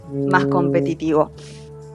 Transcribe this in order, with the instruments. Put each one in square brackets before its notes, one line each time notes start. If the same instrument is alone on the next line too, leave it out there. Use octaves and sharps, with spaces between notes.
[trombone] C#3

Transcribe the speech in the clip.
más competitivo.